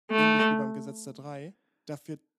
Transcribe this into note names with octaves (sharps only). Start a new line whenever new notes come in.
A3